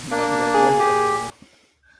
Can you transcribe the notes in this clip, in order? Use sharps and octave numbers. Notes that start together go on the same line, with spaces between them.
A#3 D4
G#4
G4